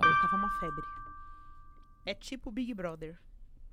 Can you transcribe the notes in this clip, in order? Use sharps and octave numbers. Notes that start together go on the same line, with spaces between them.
D6 G6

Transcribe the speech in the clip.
Brother. tava uma febre. É tipo Big Brother.